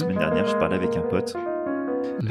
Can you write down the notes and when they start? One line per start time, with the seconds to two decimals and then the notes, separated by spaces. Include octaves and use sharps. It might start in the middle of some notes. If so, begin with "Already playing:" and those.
0.01 B3
0.16 G#3
0.31 A#3
0.47 G#3
0.63 G#3
0.83 A#3
1.04 B3
1.35 F4
1.46 D#4
1.66 C#4
1.87 B3